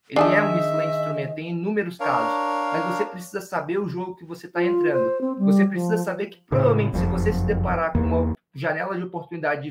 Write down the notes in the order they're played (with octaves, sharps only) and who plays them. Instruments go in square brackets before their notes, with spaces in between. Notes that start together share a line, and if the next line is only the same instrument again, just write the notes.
[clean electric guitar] D#3 G#4 [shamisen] D4 G#5 A5 [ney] D#5 [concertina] E5
[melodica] D4 A#4 C#5 F5
[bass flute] F4
C5
C4
G3
F3
[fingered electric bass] A2 C#3
F#1 F2 A#2 F3
E2 A#3